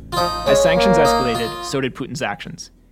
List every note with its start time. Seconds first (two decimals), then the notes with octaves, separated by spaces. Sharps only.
0.12 F4
0.16 F3 D#4
0.47 G#3 C#4
0.75 A#3
1.05 D#4
1.35 F4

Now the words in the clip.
As sanctions escalated, so did Putin's actions.